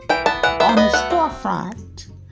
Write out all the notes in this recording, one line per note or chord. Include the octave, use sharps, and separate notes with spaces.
E3 G5
B3 A5
E3 F#5
B3 E5
C5
B3 D#5
A3 F#5
C4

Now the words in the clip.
on the storefront.